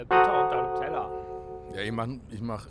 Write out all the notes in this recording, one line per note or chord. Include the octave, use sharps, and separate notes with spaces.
F#4 A4 C5 F#5 A#5 D#6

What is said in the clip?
äh, Butter unter Nutella. Ja, ich mach, ich mach,